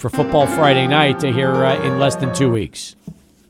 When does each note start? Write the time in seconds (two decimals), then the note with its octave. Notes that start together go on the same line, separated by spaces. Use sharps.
0.13 C4
0.18 G2 A#3
0.29 C4
0.40 G2 C#4
0.51 F4
0.63 F3 G4
0.86 F3
1.09 F3
1.32 F3
1.42 G#4
1.54 G2 A#4
1.69 C#5
1.77 G2
1.85 C#5
2.00 F3 D#5
2.23 F2 C#5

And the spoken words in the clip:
for Football Friday night here uh, in less than two weeks.